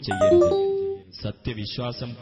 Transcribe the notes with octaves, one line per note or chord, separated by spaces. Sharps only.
F#5
D#5
F4
D5
G4